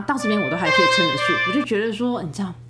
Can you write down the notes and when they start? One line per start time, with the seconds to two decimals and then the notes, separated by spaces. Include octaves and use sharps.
0.19 D5
0.65 C5
1.18 D5